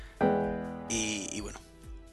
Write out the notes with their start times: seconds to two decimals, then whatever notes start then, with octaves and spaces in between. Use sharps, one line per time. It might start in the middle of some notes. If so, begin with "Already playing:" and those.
0.21 E2 G#3 B3 G5